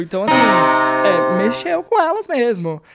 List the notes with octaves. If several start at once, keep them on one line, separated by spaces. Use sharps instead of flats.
C3 D#4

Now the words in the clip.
Então, assim, é, mexeu com elas mesmo.